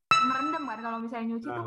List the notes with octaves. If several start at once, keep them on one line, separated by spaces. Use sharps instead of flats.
E6